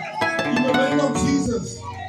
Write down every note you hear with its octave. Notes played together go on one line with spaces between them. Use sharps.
E4 G#5
A5
D3
A5
D3
F#5
D3
F#3